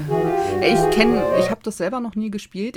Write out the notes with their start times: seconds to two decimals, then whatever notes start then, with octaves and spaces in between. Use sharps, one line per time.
0.08 E3 F#4 G#4
0.23 F4 G4
0.39 G2
0.48 F#4
0.59 F4 G4
0.69 E3
0.80 F#4 G#4
1.00 E2 F#4 G#4
1.15 C5 D5
1.31 B2 F#3 C#5 D#5